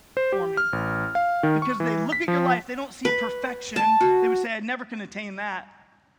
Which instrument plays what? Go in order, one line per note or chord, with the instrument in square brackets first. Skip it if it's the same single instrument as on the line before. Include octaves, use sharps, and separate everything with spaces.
[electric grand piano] C5
G4
F6
A1
F5
D#3
C#6
E3
B6
F3
[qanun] B4
A5
F#4